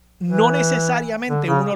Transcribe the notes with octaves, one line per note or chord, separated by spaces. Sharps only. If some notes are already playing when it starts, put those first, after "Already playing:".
E3
D3
C#3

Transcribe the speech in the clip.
no necesariamente uno